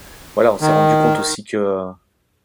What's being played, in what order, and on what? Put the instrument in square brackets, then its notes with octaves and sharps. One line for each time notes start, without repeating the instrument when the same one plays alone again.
[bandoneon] D#3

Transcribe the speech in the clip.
voilà, on s'est rendu compte aussi que